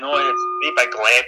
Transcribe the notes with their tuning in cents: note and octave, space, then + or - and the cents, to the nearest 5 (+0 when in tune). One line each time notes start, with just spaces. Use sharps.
F#4 -25 D#6 -35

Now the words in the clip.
know, he had very big leg,